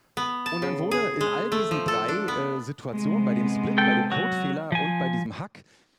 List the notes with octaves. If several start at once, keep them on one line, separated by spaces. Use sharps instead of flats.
B3
A5
C#3
G#4
G#3
A3
F3
A4
D4
B3
C3 G#3 B3
A4 G5
F#3 F#4
F3 G#5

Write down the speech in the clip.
Und dann wurde in all diesen drei äh, Situationen, bei dem Split, bei dem Codefehler und bei diesem Hack,